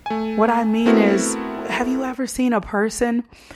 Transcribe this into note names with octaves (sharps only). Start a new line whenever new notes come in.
A3 G#5
A3 B3 C4 E4 F#4 A#4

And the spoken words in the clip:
what I mean is, have you ever seen a person